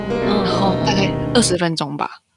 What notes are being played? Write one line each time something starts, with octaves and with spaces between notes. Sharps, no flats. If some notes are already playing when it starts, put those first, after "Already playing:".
Already playing: C2 G#3
A#3
B2 F#3 A3 B3 D4
A#3
E1 D#4
D2 C3 D#3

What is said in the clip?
嗯，然后大概二十分钟吧，